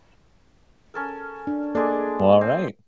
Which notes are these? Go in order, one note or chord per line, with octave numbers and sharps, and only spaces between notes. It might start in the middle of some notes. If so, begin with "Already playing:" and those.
C#4 A4 A#4
D4
G#3 A#3 D4 A4 D5
C4